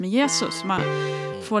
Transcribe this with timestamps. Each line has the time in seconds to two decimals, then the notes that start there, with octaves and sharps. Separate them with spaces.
0.21 E3 C6
0.78 D3 G4 C5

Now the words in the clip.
med Jesus. Man får